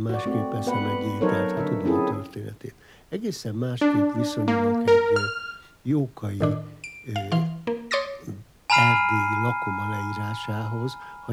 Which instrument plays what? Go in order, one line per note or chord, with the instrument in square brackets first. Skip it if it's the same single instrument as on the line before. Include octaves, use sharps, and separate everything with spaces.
[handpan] F#4 D5
A3 C4 F#4
B3 B4 F#5
F#3 D#4 A4 A#4 C5 C#5
D3 E5
C4 C#4 E4 F4 G#4 A4
[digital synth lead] D4
A#3
A#4
F6
[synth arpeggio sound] A2 D#3 D4
D7
F5
E3 F5 C6
A#3
C#5 C6 D6 D#6 A6 A#6
[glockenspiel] G#5 A#5 B5 F6 C7 D#7